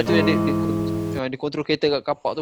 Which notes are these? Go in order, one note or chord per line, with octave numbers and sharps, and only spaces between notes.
G#2 E3 G#3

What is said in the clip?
satu yang dia dia, kon- uh, dia control kereta kat kapak tu.